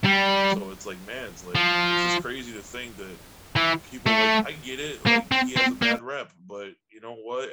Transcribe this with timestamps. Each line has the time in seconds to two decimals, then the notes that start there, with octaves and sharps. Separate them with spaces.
0.04 G3
1.55 F3
3.56 E3
4.06 A3
5.07 A#3
5.32 C4
5.57 C4
5.82 A#3